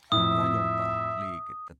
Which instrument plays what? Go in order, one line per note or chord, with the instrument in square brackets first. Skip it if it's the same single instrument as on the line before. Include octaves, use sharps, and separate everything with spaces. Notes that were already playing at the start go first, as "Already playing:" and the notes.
[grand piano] F2 A2 [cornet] E5 [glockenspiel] D#6